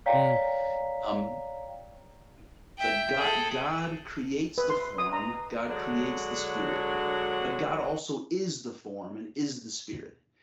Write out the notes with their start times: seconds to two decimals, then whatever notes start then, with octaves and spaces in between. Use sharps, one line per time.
0.06 C#5 D5 F5 G5 A#5 B6
2.79 E5 G5
3.18 G#4 A4
4.58 B4
4.70 C6
4.98 D#6
5.13 A#5
5.70 D3 F#3 G#3 D4 F#4 C#5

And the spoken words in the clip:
Mm. Um, it's like God, God creates the form, God creates the spirit, but God also is the form and is the spirit.